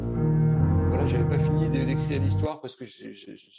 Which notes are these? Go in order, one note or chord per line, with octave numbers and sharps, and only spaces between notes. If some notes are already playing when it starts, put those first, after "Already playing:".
Already playing: A#1 A#2
D#3
G1 F2 C3
C2 A#2
G1 G2 D#3